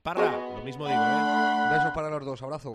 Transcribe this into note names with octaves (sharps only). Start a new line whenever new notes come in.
B3 F#4 G#4 D#5
A3 D4 F#5 B5 C6